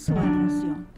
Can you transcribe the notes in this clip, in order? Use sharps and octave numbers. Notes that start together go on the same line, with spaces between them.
D#3
F#3
D4